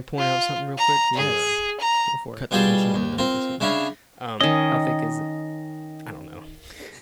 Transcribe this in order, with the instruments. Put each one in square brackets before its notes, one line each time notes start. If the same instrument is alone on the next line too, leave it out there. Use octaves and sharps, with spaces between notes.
[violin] F4
A#5
G#4
A#5
[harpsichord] B2 G3 F4 G#4 G5 A5
D#2
C4 F4 A#4
C#3 C#4 D4 E4 F5
[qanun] D#3 C#4 [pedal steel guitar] D#5